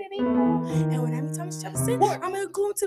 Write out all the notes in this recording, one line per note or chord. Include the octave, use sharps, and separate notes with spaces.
B3
A3
B3
E3
D#3
C3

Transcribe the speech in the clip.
an equal. And when I meet Thomas Jefferson, I'm gonna glue him to